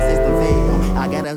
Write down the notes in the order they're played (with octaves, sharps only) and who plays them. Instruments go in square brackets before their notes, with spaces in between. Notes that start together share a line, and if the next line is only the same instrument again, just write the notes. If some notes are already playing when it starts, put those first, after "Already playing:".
Already playing: [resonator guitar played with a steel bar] A2 [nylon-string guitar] C3
[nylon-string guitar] E3
F#2
F#3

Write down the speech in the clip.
system fail. I gotta